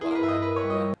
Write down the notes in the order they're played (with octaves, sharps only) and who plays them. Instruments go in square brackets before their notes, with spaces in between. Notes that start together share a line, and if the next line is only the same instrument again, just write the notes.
[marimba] E4 [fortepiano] G#4
[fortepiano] A#4
B4
[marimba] G2 [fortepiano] E5
[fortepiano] D#5
[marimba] A#4 [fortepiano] B4
[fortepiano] C#5
[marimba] G3
[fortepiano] D#5